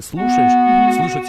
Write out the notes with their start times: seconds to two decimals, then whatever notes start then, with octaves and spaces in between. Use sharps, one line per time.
0.18 B3 F#4